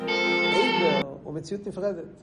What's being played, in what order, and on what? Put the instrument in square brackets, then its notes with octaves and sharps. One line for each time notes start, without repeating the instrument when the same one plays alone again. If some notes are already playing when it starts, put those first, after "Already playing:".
Already playing: [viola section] F3 G#3 C4 F4 A#4
[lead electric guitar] A4
[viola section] E3 G3 C4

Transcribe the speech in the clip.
עבר הוא מציאות נפרדת,